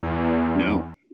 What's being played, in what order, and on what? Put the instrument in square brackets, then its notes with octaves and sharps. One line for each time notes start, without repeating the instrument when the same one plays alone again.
[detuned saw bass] E2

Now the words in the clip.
No,